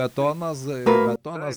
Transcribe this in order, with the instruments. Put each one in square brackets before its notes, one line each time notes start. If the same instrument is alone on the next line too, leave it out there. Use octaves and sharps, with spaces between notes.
[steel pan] A3 F#4 A#4 [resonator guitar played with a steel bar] A#3 B4